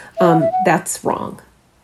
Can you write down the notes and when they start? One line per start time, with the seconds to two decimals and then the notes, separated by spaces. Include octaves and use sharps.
0.18 E5
0.29 F#5
0.40 E5
0.52 F#5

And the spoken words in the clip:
Um, that's wrong.